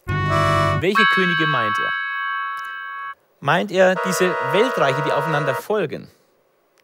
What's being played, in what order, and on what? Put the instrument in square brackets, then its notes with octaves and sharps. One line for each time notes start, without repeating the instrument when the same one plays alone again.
[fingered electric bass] G2 D3 D#3 [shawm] F#4
[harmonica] E4 D5
[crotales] C#6 E6 G6 G#6 C#7 F#7
[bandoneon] A#4 B4 C#5 D#5 E5 A#5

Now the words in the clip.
Welche Könige meint er? Meint er diese Weltreiche, die aufeinander folgen?